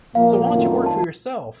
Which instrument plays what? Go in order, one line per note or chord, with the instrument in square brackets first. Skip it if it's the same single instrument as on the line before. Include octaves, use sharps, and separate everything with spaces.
[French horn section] A#2 F3 A#3 [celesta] F5
[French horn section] F#2 D#3 A3 C4 F4
[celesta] A5